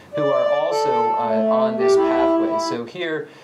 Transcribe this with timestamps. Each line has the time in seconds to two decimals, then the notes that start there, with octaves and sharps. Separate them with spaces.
0.14 D5
0.71 A4
1.24 A3
1.78 G4
1.95 E4
2.46 E4